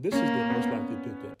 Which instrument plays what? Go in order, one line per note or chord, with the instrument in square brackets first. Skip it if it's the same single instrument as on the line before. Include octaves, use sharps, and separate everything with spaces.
[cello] A#3 [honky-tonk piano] C#4
[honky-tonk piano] B3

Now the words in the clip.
This is their most likely pickup.